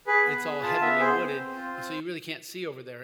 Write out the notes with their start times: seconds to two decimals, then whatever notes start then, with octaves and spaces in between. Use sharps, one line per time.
0.07 G#4 B4
0.25 B3
0.45 G#4
0.62 F4 A5
0.81 B3 E5
1.00 G#4 C5
1.18 C4
1.37 C4
1.55 F4
1.74 C4